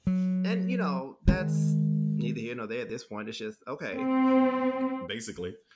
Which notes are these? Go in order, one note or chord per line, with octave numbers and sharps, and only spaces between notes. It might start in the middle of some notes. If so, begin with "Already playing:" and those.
F#3
D#3 G#3
C4